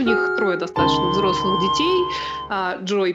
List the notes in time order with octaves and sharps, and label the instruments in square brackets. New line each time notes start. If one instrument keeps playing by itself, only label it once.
[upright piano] F#4 G#4 [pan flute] F6
[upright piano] C#2 D#3 A5 [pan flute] C6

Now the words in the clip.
них трое достаточно взрослых детей. А, Джой